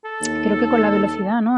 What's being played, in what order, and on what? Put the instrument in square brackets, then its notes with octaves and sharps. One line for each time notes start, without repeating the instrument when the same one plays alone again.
[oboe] A4
[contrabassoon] D#2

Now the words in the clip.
creo que con la velocidad, ¿no?